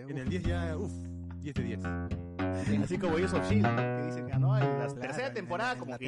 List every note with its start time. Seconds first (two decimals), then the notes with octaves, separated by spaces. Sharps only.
0.26 F#2
0.44 F2
1.56 F#2
1.84 F2
2.11 F2
2.39 F#2
2.66 G#2
2.94 G2
3.08 F#2
3.22 F2
3.35 F#2
3.49 G#2
3.64 A#2
3.77 B2
4.33 C3
4.61 C#3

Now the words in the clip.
En el 10 ya, uff, 10 de 10. así como Agents of Shield, ¿no? Que dicen que ah, no, en la Claro, tercera en- temporada en como la que